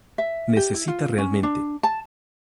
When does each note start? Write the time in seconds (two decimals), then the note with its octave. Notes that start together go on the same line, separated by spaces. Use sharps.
0.18 E5
0.57 G4
0.74 E4
0.88 F4
1.18 C#4
1.43 D4
1.83 A5